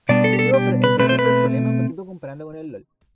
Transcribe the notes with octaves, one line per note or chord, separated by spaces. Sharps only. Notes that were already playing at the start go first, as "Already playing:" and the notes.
B2 G3 B3 D4 D5
A4
G4
A4
G4
B4
B2 A3 C4 B4
C5
B4